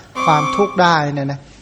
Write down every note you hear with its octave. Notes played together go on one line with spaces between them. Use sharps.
C4 C#6 D6